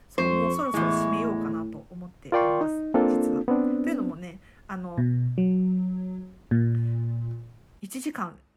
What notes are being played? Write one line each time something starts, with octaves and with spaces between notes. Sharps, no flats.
F2 C5 C#6
E2 A2 G#3
F4 A#4 D5 G5 C6 C#6
D#4
A#3 C4 D4 F4 A4
B3 C4 D4
B2
F#3
A#2